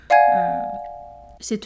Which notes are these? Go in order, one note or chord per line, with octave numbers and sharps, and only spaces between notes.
D5 F5 F#5 G#5 G#6